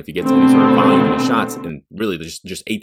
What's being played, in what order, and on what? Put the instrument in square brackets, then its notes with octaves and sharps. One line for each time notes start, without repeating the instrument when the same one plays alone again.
[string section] B2 D3 A3 B3 C4